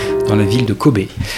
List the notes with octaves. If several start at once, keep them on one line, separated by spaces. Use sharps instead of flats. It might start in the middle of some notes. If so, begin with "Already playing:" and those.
Already playing: C2 A#2 F4 G4
D#4
C4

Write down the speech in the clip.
dans la ville de Kobe,